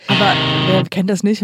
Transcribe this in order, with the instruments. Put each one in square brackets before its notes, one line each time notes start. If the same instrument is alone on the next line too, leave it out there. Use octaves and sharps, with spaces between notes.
[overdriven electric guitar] C3 D#3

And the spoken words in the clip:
Aber wer kennt das nicht?